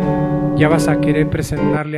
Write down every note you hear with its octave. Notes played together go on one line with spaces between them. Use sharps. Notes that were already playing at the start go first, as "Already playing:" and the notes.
Already playing: D#2 D3 F#3
B4 C#5
D3 G3 A#4 C5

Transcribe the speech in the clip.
Ya vas a querer presentarle